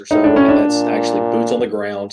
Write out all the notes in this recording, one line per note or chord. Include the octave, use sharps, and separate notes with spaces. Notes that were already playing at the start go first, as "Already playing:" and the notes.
A2 D#4
D4
C#4
D4
A#2